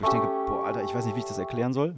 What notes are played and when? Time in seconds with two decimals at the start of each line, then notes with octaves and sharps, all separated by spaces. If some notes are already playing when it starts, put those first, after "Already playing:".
0.03 A3 C#4 G4